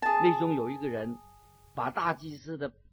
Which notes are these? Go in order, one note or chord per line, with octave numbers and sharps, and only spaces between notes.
G#4 A5